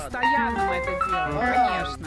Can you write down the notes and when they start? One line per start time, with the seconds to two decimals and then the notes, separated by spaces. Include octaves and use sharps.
0.23 A#5
0.37 A#3
0.56 G4
0.68 C5
0.87 C#5
1.01 E6
1.13 F#4
1.26 D3
1.41 B3
1.53 F#5
1.68 F#4
1.82 D#6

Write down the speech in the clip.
Постоянно мы это делаем, А, конечно.